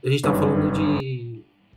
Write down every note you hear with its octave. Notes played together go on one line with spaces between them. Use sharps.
G1 F#2 D#3 G3 B4 C#5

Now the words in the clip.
A gente tá falando de.